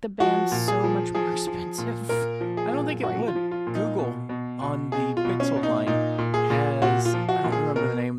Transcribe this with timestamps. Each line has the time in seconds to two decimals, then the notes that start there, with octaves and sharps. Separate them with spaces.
0.20 F3 F#4
0.52 A#2
0.68 G#4
0.84 F3
1.15 F3 G#4
1.47 F3
1.78 A#2
2.09 A#2 A#4
2.41 F3
2.57 G#4
2.72 A#2
3.03 F3 F#4
3.28 F4
3.36 F3
3.51 F4
3.67 A#2
3.75 D#4
3.99 B2
4.29 B2
4.61 B2
4.92 B2 G#4
5.17 F4
5.25 B2
5.40 C#4
5.56 B2
5.63 D#4
5.87 A#2 D#4
6.18 A#2
6.34 G#4
6.50 A#2
6.82 A#2 F#4
7.05 F4
7.14 F3
7.29 F#4
7.44 A#2
7.52 G#4
7.76 B2 A#4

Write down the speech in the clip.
the band so much more expensive. I don't think Right. it would. Google on the Pixel line has I don't remember the name